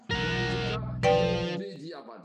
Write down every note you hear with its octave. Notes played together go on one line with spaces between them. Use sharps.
E1 B1 E2 A#4 F#5
F3 B4 D5 G5